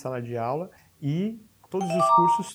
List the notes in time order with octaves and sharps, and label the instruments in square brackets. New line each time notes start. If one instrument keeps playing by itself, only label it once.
[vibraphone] G5
E5
D6
A#5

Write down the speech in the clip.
sala de aula e todos os cursos